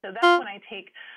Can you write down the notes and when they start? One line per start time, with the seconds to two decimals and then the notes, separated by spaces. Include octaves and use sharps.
0.23 F4